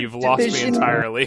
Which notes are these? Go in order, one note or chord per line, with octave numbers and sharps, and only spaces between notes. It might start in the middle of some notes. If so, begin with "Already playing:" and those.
G#3 B3 F4 A4
B3 D4 F4 G4 A4
B3
C#4 D4 E4 G#4 E5 F5
A#2 D3 E3 A#4 D5 D#5